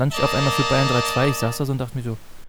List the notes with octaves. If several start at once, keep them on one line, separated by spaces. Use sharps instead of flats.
A#3 D5 D#5 A5